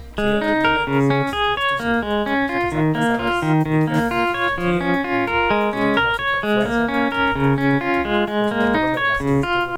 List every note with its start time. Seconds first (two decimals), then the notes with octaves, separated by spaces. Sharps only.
0.18 G#3
0.41 D#4
0.65 A#4
0.87 C#3
1.10 C#4
1.33 G#4
1.57 C#5
1.80 A#3
2.02 G#3
2.26 C#4
2.49 F4
2.72 D#3
2.95 A#3
3.19 F4
3.42 D#3
3.65 D#3
3.87 A#3
4.11 F4
4.34 C#5
4.58 F3
4.81 C#4
5.04 F4
5.27 A#4
5.51 G#3
5.73 C#4
5.97 A#4
6.19 C#5
6.43 G#3
6.66 A#3
6.88 C#4
7.12 A#4
7.35 C#3
7.58 C#4
7.81 F4
8.05 G#3
8.28 G#3
8.51 A#3
8.74 D#4
8.97 C#5
9.20 C#3
9.43 F4